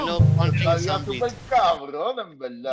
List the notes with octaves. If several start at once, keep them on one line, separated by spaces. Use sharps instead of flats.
G#2 C3 D#3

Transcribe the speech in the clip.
Arnold punching Estaría zombies. súper cabrón, en verdad.